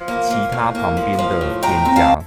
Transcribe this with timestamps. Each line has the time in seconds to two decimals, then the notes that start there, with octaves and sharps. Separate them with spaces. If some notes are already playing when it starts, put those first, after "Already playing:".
Already playing: F3 F5
0.08 A#3
0.31 A#3
0.52 A2
0.75 A#3
0.97 F3
1.19 F3
1.41 A2
1.63 A2 G5 A#5
1.85 C4
1.96 F5 A5